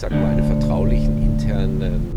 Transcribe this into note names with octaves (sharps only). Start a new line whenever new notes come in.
D2 D3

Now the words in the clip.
sage mal einem vertraulichen internen